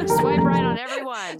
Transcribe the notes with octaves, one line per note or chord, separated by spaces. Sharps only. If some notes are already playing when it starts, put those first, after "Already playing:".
Already playing: F2 G4
D3 A#4
F1